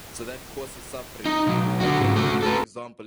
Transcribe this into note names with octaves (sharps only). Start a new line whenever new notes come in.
D#4
B1 F#3
D3 F#4
G#2 C#3
A3 F#4
A4 B4